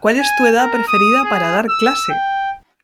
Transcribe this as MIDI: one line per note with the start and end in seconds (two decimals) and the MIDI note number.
0.19 0.49 80
0.58 0.86 70
0.88 1.19 87
1.23 1.57 68
1.69 2.09 88
2.10 2.51 79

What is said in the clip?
¿Cuál es tu edad preferida para dar clase?